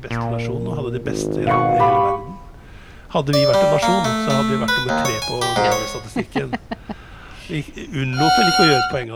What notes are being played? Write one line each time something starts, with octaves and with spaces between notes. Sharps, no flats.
A#2
G#1
B2 F5 F#5 C#6
G4 B5
D5
G3
A#3
A3
A3
B4
D#2
C#5
G#5
G4
G#2
C#5
F#5 F6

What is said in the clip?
beste nasjon og hadde de beste jentene i hele verden. Hadde vi vært en nasjon, så hadde vi vært nummer tre på medaljestatistikken. Vi unnlot vel ikke å gjøre et poeng